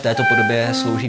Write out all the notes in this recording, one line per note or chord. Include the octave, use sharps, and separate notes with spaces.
G5
C4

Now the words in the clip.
této podobě slouží